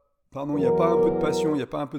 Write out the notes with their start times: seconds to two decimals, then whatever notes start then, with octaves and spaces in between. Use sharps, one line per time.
0.54 E2 E3 F#3 A#4